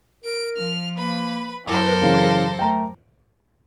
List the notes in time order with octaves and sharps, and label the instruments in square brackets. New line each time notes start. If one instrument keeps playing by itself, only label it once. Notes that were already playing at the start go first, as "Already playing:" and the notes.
[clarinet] A#4 [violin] D7
[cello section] F3 [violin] F6
[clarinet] A#3 [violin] B4 B5
[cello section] F#2 A#4 [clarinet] E4 [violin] A4 C5 [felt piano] D6
[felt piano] C#3 E3 [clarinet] F5
[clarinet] A3 [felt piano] G5 A#5